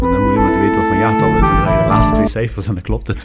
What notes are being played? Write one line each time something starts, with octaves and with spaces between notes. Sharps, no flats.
C4 B4
E4
A4
E4
A3
A3
D3
E3 G4
A2 E4
A3 D4
A3